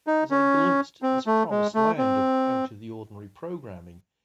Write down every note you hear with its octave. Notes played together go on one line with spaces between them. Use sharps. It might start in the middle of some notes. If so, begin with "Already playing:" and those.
D#4
C#4
C4
A3
G#3
A3
C4